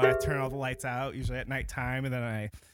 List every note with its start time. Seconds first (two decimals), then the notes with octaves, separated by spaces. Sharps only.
0.02 G4 G#4 B4 E5